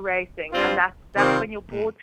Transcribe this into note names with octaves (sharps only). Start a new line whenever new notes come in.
G2 G3 C4 F4
C3 D#3 G3 C4 F4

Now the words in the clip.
racing, and that's that's when your boards